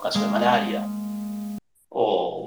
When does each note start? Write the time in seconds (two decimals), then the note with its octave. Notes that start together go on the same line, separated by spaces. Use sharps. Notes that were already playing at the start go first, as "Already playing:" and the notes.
0.14 G#3 A#3